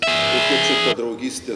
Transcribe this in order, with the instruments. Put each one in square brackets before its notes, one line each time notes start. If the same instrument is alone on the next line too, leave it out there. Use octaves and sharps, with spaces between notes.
[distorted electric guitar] G#4 E5